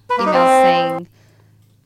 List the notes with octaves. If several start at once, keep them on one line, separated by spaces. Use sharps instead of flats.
B4
A#3
D#4
C4